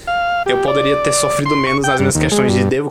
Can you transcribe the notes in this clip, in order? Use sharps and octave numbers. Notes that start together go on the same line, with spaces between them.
F5
G4
D5
C6
C#6
G5
G2
D#2
G#3
G2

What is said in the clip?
eu poderia ter sofrido menos nas minhas questões de devo